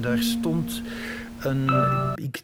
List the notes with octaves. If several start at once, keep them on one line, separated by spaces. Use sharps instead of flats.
A#3
C3 F#3 G4 D5 E6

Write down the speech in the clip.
daar stond een, ik